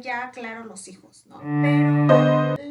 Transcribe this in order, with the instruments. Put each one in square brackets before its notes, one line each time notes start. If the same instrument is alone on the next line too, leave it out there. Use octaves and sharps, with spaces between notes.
[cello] D3
[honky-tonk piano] B3 C5 D#5